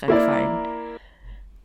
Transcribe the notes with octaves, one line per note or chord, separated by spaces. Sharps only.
A#3 E4 A#4 D5